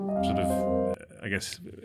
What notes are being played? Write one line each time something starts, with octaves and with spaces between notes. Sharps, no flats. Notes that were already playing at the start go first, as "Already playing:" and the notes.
Already playing: G3
D#5
F2 F5
F5
F2 D#5
C5
F2 C5
A#4